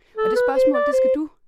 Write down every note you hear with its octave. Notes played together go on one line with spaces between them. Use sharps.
A4
B4
C5
D5
C5